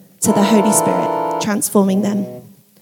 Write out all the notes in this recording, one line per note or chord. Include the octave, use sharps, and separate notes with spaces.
E3 D4 E4 F4 A4 A#4
B2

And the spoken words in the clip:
to the Holy Spirit transforming them.